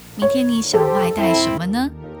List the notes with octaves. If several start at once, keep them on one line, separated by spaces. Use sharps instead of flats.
C#5
G4 A4 C5
C4 E4